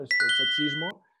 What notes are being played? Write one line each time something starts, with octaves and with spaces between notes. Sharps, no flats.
B6
F#6
G7